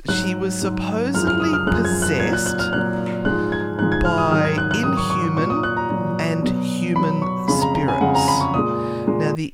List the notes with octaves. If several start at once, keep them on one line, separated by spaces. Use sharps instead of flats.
G#2 F#3 F#6
G#2 F#3
F#2 F3 G#3 F6
F6
D#6
F6
F#2 F3 G#3 F#6
G#6
F#6
A#2 F#3 G#6
F#6
F#6
F6
A#2 F#3 F#6
G#2 F3 G#3 F#6
G#6
G#2 F3 G#3 F#6
G#6
F6
D#6
G#2 D#3 F#3 F6
G#6
F#6
F#6
G#2 D#3 F#3 D#6
C#6
C#6
C#6
A#2 F#3 C#6
D#6
F#6
A#5
A#2 F#3
B2 F#3
B2 F#3 B5
C#6
F2 C#3 G#3 B5
A#5
A#5
G#5
F2 C#3 G#3 F#5
A#5
B5
C#6
A#2 G#3 D#6
A#2 G#3